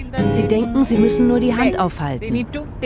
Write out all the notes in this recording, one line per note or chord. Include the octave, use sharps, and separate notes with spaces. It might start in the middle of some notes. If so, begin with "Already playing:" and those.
G#2 C#3 E3 G3 G#3
A#3
D#4
E3 A3 C#4 E4 G#4
F#4